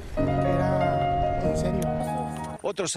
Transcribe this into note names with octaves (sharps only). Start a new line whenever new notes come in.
F#1 F#2 C#3 D#5
F5
D#5
C#5
D#5
F5
F5
D#5
D#2 D#3 A#3 D#5
D#5
F#5
F#5
G#5
A#5